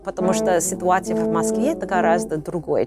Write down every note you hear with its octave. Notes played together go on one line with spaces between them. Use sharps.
G#2 E3 A3
A2 F#3
A2 E3 A3
G#2 F#3
F#2 E3 A3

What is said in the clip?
Потому что ситуация в Москве это гораздо другое,